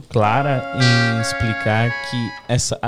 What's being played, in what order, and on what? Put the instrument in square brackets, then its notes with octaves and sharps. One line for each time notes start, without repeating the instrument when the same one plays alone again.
[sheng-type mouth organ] C#4 F5
[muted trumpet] G4
C#5
[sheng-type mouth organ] G#5 B5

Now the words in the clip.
clara em explicar que, essa,